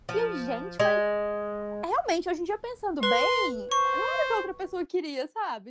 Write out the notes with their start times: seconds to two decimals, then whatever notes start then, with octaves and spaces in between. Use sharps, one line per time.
0.09 F3
0.80 G#3
3.03 B4 C6
3.72 C5 C#6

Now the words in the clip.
E eu, gente, mas realmente, hoje em dia, pensando bem, não era o que a outra pessoa queria, sabe?